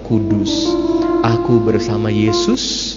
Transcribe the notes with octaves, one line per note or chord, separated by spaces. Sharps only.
E4
D#4
D4
F4
E4
F4
F4